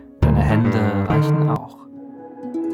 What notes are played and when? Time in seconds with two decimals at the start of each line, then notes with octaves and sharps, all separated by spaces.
0.22 D2 A#2
0.48 A2 D#3
0.64 G2
1.10 D3 D#3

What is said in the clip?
Deine Hände reichen auch.